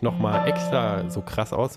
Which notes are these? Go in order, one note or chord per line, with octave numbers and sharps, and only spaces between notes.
F3
D5 A5 E6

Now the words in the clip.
nochmal extra so krass aus